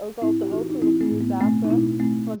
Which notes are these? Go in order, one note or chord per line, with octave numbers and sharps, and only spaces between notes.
A2 C4 E4
G4
E3 D#4 F#4
D#4
E3 C4 E4
A3 C4
A2
B3
B2 A3 C4
D#4
B2 C4 E4
B2 A3 C4